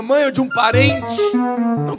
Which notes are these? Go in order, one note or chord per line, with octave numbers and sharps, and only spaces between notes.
F6
G#2
E5
A#3
G#4
B3
A#3
D3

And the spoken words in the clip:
mãe ou de um parente. Não